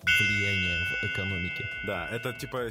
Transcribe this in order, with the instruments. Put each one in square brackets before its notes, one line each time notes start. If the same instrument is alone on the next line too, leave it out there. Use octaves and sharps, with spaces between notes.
[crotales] F#6 C7 C#7 E7 F7 G7